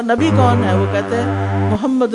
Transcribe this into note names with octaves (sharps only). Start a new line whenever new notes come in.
G2
G#2
G2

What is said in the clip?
نبی کون ہے؟ وہ کہتے ہیں محمد